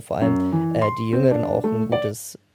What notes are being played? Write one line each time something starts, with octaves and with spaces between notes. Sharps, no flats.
F#2
E3
C6
C4
D4
A3
D5